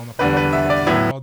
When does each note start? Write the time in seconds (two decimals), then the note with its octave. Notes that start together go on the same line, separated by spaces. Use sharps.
0.19 E2 D3 G3 B4
0.37 B4
0.53 E5
0.70 D5
0.86 A2 F#3 B3 E4